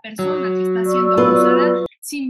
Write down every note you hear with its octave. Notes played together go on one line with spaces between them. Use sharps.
F#3
D5 C#6 E6
B3 F4 B4